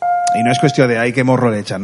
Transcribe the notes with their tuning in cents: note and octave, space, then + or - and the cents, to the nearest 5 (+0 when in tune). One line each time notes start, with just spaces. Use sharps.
F5 +15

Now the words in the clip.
I no és qüestió de, ai, que morro l'echan.